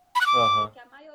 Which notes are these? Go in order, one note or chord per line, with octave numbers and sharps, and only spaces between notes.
B5
F#6
D6